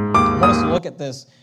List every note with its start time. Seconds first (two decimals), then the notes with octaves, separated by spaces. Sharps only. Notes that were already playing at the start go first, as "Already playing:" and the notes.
Already playing: G#2
0.14 D#2 D6
0.43 D#2 D#6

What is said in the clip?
I want us to look at this